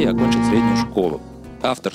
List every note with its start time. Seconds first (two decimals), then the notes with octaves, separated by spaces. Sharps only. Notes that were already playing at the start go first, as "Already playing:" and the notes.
Already playing: C2 C3 F3 A#3
0.18 A#2
0.55 A#2